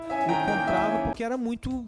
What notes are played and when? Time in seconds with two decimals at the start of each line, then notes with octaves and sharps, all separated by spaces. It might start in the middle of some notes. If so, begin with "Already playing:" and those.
Already playing: E4
0.10 C#4 E5 G#5
0.29 D#3 G5 A#5
0.48 A#3 G5 A#5
0.67 E4 E5 G#5
0.86 C#4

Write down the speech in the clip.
eu comprava porque era muito.